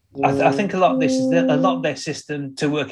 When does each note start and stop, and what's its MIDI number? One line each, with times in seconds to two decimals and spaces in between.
0.17 0.67 49
0.89 1.83 60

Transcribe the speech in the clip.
I, think a lot of this is that a lot of their system to work.